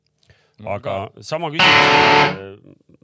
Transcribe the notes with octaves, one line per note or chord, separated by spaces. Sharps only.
D3 F#3